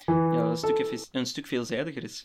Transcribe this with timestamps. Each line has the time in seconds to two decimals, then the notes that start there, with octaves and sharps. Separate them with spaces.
0.08 E3
0.63 A4